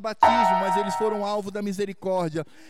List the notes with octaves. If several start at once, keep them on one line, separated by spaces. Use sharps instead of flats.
D#5 E5 F#5 G5 A5 A#5